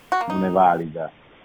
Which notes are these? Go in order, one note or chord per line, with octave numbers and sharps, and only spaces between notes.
F#4
A#3
D#4